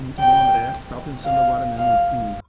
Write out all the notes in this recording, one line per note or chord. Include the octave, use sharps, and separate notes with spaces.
G5
F5
F5